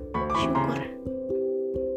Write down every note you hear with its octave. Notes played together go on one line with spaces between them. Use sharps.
D2 B5 C#6
D6
E3 B5 C#6
C#3 A#5 C6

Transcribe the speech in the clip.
syukur.